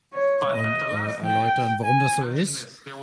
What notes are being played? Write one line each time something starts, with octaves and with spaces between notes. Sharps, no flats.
C#5
D#5
G5
G#5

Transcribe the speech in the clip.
und äh, erläutern, warum das so ist.